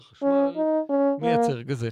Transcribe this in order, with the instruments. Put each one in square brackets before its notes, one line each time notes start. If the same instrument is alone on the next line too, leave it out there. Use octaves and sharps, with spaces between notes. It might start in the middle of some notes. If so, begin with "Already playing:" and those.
[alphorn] C#4
D#4
C#4
A#3